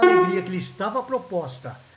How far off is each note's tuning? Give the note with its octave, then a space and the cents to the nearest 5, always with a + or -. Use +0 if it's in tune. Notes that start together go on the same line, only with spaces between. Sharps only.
F#4 -30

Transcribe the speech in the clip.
alegria que lhe estava proposta,